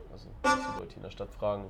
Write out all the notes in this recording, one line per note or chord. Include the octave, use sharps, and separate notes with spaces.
C4 D4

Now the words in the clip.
Also muss die Leute in der Stadt fragen.